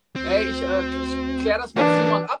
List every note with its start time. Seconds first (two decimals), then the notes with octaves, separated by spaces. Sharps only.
0.16 D2 C4
1.76 E3 A#3 C#4 D4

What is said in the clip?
ey, ich, äh, ich kläre das mit Simon ab.